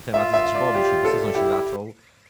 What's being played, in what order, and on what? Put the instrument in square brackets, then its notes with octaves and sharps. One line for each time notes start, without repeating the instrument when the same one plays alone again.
[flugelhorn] F4 [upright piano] E5
[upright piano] E5
D5
G4
A4
[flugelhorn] E4 [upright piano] G4